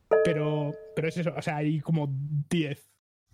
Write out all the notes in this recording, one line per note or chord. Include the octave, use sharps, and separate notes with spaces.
A4 D#5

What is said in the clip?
Pero, pero es eso, o sea, hay como 10